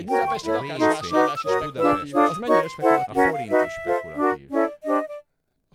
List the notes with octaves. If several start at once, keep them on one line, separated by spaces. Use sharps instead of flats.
F#4 A#4 C#5 G5
C#6
C6
E4 A4 C#5 B5
D#4 F#4 A4 C6
D#6
D#4 F#4 B4 D6
E6
F#4 A#4 C#5 D#6
D4 F4 G#4 B4 E6
D4 F4 A4 C#5 D#6
D#4 F#4 A#4 C#5 C#6
C6
E4 A4 C5 F#5
C#4 F#4 A#4 F#5
E5
F5
D#4 F#4 B4 E5
F4 A4 C5
D4 F#4 A#4
C#4 E4 A4 C#5 D5
D4 G4 C5 D#5
D5